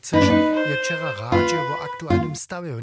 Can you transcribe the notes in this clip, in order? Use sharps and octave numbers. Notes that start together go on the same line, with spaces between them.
D#4 B4
D4
D#4
C5
F4 B4
F4